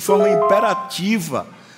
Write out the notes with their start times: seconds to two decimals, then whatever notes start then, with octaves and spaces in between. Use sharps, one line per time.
0.09 G#4
0.20 E5
0.31 F5
0.42 C6
0.53 G5